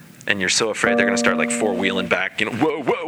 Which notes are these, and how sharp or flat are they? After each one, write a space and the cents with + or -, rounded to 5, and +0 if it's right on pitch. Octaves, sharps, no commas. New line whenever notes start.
A#3 +30 D5 +0